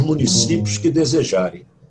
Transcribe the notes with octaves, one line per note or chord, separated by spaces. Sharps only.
G2
F#3
A#2
A2
G#2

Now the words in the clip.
municípios que desejarem.